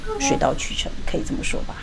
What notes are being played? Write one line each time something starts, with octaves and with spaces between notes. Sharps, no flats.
A4
G#4
C#4